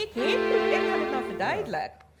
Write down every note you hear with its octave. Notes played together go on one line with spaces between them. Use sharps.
A3 F4 G4